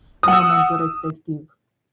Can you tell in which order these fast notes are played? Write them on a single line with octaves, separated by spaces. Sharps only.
D#6 F#5 E6